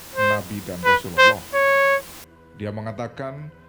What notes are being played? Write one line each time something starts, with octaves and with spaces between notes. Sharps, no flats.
C5
B4
C5
C#5